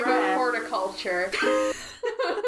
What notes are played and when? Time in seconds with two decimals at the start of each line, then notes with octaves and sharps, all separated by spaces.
0.05 D#4 F#4 B4
1.42 D#4 G#4 C5